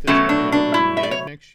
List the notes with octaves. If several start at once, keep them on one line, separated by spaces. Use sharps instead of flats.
B2 F#3 A3 C#4
D4
D4
E4
E5
D5
C#5